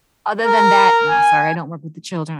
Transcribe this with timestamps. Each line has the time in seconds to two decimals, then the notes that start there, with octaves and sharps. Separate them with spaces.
0.46 A#4
1.09 G#5